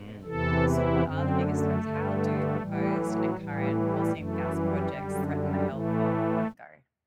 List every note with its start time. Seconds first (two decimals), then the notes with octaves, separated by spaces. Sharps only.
0.25 E2 C3 E3 A4
0.63 E4
1.01 F#2 D3 C4
1.41 A3
1.80 G2 D3
2.57 A2 E3 G3
2.96 F#3
3.34 A2 E3 G3
3.72 G3
4.12 F#2 E3 A3
4.50 G3
4.88 F#2 D3
5.27 G3
5.65 A2 E3 A3